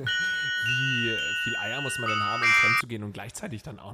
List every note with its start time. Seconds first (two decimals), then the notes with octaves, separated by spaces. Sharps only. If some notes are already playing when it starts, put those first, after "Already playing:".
0.07 F#6 A#6 F#7 G7
0.66 E7 F7
1.18 G7
2.06 D#6 E6 C#7 E7
2.42 D6 G6 A#6 C7 D7